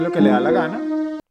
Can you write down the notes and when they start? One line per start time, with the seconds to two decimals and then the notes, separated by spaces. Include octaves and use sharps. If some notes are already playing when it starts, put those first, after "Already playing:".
Already playing: F4
0.19 G#3 D#4 G#4
0.47 B3 D#4